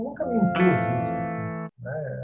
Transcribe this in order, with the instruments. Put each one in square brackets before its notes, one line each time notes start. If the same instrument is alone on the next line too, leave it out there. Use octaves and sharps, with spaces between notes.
[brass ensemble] F2 C4 F5
[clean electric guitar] E3 A3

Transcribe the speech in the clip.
nunca me impus isso, assim, né?